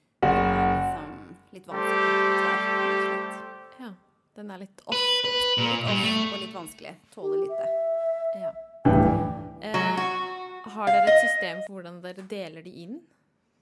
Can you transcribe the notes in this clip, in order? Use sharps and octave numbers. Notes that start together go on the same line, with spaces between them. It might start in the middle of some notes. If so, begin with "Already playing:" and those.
F#1 F#4
G3 A3 G4 A4 C5
B4
B4
A#2
G2
A3
G4
E5
D1 G2 E3 G5
F#3
F#4
F5
D#5